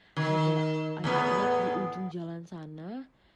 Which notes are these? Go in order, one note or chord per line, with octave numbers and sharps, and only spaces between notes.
D#3
E2 A2 B3